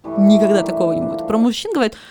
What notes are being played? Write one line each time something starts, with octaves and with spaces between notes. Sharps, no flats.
G2 E3 G3 A3
D#3 E3 E5 D6
F3 D4